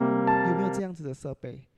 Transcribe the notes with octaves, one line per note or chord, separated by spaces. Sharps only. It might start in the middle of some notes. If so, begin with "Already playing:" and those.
Already playing: C3 G3 A#3
A5